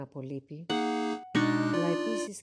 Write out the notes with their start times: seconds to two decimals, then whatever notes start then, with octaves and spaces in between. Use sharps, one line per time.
0.70 A#3 D#4 G#4 F#5
1.35 B2 G#3 D4 D#4 C#6 F#6
1.73 F4 D5